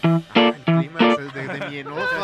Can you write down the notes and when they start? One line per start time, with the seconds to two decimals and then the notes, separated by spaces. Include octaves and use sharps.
0.04 E3
0.36 A#3 F4 A4 D5
0.68 E3
1.00 A#3 F4 A4 D5